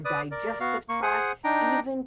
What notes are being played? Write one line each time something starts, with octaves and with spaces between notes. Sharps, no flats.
B4 D5 D#6
A#4 D5
B3 F#4 F5
A#3 C#6
G#4 C5 F#5 G#5
D4 D#4 G5 A#5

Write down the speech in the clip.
digestive tract, even